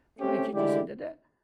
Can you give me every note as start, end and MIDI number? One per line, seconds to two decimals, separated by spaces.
0.20 0.47 57
0.20 0.47 60
0.20 0.47 61
0.20 0.47 67
0.53 0.80 50
0.53 0.80 56
0.53 0.80 57
0.53 0.80 62
0.53 0.80 64
0.53 0.80 67